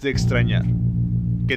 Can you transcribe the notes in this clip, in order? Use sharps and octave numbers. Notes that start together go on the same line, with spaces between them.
E1 A#1